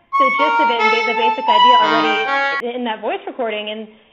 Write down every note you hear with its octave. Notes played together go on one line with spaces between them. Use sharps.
C#6
A#4
A4
A5
B5
D#3
G5
C#4